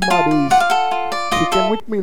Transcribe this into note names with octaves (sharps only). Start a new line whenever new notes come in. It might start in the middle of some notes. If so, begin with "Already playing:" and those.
G#5
F4 A5
D5
F4 F#5
F5
A4 F#5
F4
D5
F4 D#5
A4 E5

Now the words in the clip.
Mareis. Fiquei muito